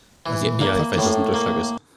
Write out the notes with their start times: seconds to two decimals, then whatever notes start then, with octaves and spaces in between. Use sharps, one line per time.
0.26 E3
0.61 A#3
0.98 A2
1.34 A#3